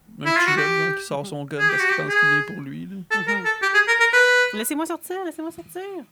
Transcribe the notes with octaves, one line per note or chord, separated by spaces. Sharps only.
E4
F4
F#4
G4
G#4
G4
F#4
G4
G#4
A4
A#4
A4
G4
G#4
A#4
A#4
B4